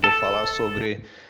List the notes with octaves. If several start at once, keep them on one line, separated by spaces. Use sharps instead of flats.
A4